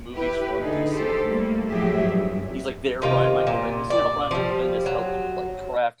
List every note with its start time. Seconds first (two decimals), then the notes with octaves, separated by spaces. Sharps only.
0.14 E4 G4 B4
0.59 D3 D#4 G#4
0.93 G4 A4 C5
1.25 G3 A3 A#3
1.68 A2 F3 F#3 G4 G#4 E5
2.05 G2
3.02 C3 D#3 F4
3.47 A#2
3.90 D5
4.31 F3 G3
4.86 F#3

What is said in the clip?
movies from DC. Mhm. He's like there, Brian Michael Bendis. You know how Brian Michael Bendis helped like craft